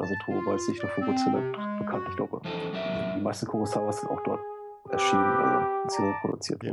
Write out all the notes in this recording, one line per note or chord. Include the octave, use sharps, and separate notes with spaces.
A5
F4
D5
C4
C3
G#3
F#4
E3 F3 D#4 F4 A4 C5
F#3 A#4 D5 E5
G#4
C4 G4 B4 D6
D5 A5 A#5